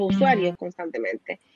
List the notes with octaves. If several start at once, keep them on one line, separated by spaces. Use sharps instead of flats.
G3
F#3
F3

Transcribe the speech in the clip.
usuarios constantemente.